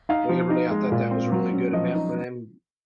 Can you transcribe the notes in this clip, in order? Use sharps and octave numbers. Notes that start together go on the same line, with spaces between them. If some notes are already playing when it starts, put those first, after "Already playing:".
D#4 F5
F3
D#4
G#3
A#2
C4
F#3
C#4
F3 D#5
D#4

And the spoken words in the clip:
Waverly. I thought that was a really good event for them.